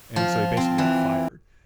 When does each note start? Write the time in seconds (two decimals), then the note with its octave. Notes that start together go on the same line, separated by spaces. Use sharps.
0.16 F3
0.57 C4
0.78 E3